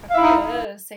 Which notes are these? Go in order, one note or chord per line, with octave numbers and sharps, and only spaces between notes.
D#4 E4 E5 F5